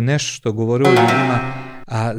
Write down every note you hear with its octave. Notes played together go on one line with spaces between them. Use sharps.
F#3
A#2
C3